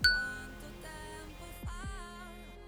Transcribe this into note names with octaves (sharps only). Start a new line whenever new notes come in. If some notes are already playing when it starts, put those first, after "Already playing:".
F#6